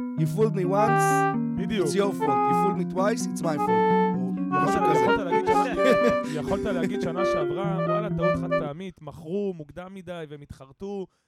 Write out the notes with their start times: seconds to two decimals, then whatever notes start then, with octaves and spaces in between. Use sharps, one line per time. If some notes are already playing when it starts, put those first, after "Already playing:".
Already playing: B3
0.18 D#3
0.41 D#3
0.64 C#4
0.77 G#4
0.87 D#3 G4
1.11 C#4
1.34 A#3
1.57 F3
1.81 F4
2.04 C4
2.21 A4
2.28 C4 G#4
2.51 F3
2.74 F3
2.98 B3
3.20 F#3
3.43 D4
3.58 G#4
3.67 F#3 A4
3.91 F#3
4.14 F#3
4.37 C#4
4.52 F#4
4.61 C#4
4.67 G4
4.80 F#4 G#4
4.94 A4
5.08 C#4 A#4
5.31 F#4 A4
5.47 A4
5.53 C#4 G#4
5.77 G4 D5
6.01 B3
6.24 B3
6.47 G4
6.71 B3
6.94 G4
7.18 F4 D5
7.41 F4
7.64 E3
7.77 D5
7.87 F4 D#5
8.11 E3
8.22 D5
8.34 C4
8.51 D5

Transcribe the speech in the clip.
you fooled me once, בדיוק. it's your fault. You fooled me twice, it's my fault. או יכולת, משהו כזה. יכולת, להגיד שנה, יכולת להגיד שנה שעברה, וואלה, טעות חד פעמית, מכרו מוקדם מדי והם התחרטו,